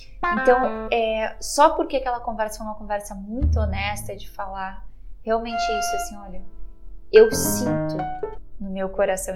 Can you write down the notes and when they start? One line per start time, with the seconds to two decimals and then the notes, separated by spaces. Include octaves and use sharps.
0.23 F4
0.37 C4
0.63 A3
3.41 D#2 A2
5.52 F5
7.16 G6
7.32 F1
7.45 G#2
7.66 D#3
7.99 F#5
8.23 A4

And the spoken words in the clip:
Então, é, só porque aquela conversa foi uma conversa muito honesta de falar realmente isso, assim, olha, eu sinto no meu coração.